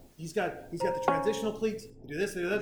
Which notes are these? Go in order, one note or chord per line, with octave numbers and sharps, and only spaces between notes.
C5 A#5
C#4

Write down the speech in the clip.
He's got he's got the transitional cleats. You do this, you do that.